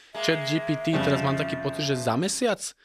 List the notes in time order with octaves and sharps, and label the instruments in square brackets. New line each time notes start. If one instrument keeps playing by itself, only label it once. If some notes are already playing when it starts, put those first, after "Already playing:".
[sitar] G#3 A#3 [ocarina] E5
[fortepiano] F2 C#3 G3 [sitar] F3